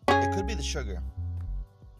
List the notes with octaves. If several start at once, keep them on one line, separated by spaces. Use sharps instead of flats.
F#2 C#4 G#4
C2
F2
F#1